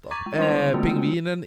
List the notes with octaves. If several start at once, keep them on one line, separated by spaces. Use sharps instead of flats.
A#5 C#6 D6 G#6 A6 D#7
G#3
G3 D4 E4 C5 C6 F7
D3
G#3 A3 B3 C#4 F4 F#4
G#3 F4